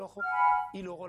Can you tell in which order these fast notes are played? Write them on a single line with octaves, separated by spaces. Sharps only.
F6 F#5 G#5 B5